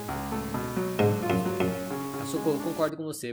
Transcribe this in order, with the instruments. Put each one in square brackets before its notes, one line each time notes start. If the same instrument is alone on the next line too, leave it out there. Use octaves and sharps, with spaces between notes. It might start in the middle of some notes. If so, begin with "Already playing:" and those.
Already playing: [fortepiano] G#3
C#2
A3
B2
F#3
[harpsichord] G#2 [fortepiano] D3
[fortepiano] F4
[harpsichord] F#2
[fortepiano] F#3
[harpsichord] F#2
[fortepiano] C#4
C#3
C#3
G#3
D4